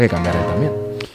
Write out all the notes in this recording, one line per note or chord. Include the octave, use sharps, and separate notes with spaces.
A#3
F3
B2
G#2